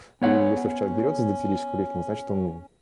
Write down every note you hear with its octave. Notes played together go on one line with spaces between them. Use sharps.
B3 C#4 C#5 F#5